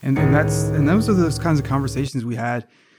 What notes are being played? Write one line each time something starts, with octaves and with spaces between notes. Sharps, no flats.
C#2 A2 D#3 D#4 C#7